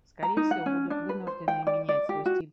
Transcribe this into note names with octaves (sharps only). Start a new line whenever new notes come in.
A#5
D#4
F#5
C#4
D4
B4
C5
G5
D5
D5
G4
F#4